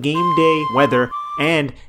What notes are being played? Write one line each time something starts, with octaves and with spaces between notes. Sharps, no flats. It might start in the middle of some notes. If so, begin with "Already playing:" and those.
C6
D6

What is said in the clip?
game day weather, and